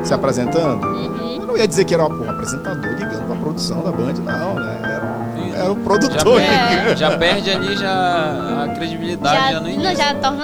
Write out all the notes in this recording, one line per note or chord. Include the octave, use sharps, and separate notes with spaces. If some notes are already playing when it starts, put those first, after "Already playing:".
Already playing: E2 F3
G3
E2
D3 F5
E2 C#6
G3 D6
E2
E3
A3
C#3
E2
E3
E2 D6
A3 E6
E2 F6
D3 G6
E2 A6
A3 G6
F2
A#3
F2
E3
F2
A#3
A#2 G6
A#2
F6
A3
A3 G6
A#2
A#2
G2
G3
A#3
E3 G6
G2
G3
F2 G6
A3 F6
G6
F2
E3
F2
A3
C#3 F6
G6
A#3 F6
C#3
F3 D6
C#3
E6
A#3
G2 F5
A3
G2
D3 E5
G2
A3
G2 D5
A3 C#5
G2 D5